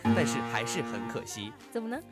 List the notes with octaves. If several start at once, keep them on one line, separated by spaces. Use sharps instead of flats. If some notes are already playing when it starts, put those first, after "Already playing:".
A#2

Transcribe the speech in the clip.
但是还是很可惜，怎么呢？